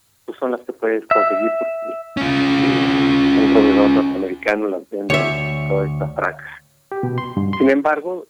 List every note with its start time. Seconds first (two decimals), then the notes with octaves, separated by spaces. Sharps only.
1.11 E5
2.17 C#4 F4
5.10 D2 C#5 E5
6.92 G4
7.03 B2
7.18 C6
7.37 G2
7.53 C6